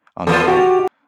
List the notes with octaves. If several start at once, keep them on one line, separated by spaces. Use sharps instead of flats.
E3 A#3 F4 A4
F#4 G4